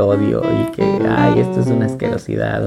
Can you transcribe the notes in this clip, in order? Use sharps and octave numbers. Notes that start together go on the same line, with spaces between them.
C#4
E4
G3
A2
D4
F#3
C3
A#3